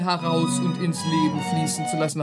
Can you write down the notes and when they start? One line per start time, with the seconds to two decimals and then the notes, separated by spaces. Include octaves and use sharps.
0.18 C#3 F#3 B3 B5 D#6
0.97 G#2 F#3 A#3 G#5 B5
1.37 F#5 A#5
1.76 A#2 F3 A#3 D#5 F#5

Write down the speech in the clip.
heraus und ins Leben fließen zu lassen,